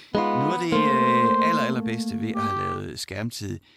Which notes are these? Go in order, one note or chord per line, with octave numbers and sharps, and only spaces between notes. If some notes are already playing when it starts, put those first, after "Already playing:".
G#3 B3 D#4 F4
A3 A#3 C5
G4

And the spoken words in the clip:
Noget af det øh, aller, allerbedste ved at have lavet skærmtid,